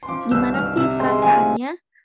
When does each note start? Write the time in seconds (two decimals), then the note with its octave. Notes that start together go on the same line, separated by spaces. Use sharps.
0.03 C6
0.09 F3 D6
0.31 C2 E6
0.54 C2 F6
0.77 C3 E6
0.99 G#3 C6
1.22 F3 G#5